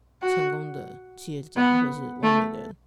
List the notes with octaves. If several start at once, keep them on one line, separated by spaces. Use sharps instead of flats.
F#4
B3
A3